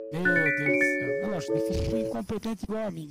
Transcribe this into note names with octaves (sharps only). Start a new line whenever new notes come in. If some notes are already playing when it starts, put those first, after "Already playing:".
Already playing: E4 A4 C#5
D4 G#4 C#5 F#6 A6
A6 C#7
B6 D7
D4 F#4 C#5 C#7
D7
A6 C#7
G#4 C#5
E4 A4 C#5
E4 A4 C#5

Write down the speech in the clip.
Meu Deus do céu. É lógico, difícil pro incompetente igual a mim.